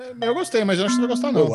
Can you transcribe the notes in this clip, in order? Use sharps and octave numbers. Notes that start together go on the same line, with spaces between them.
F5
B3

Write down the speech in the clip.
eu gostei, mas eu não acho que você vai gostar, Eu não.